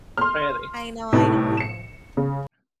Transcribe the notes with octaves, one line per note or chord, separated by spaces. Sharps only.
C6 F6
A2 C3 D#4 B4 A5
C#7 E7
C#3